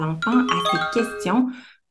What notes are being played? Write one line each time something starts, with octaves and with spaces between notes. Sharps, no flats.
F6
G#4 D#6
C#6
C#6
D#5 G5 D#6
G6
F6
G#4 G6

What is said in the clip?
l'enfant, à ses questions,